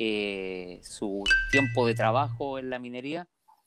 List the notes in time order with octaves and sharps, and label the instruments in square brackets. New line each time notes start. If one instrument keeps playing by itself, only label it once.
[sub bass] D#1 [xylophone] G6 E7 F#7
[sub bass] A#2 [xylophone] B6 E7